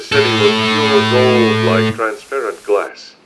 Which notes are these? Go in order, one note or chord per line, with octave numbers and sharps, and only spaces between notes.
A2 A4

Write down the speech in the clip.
city was pure gold like transparent glass.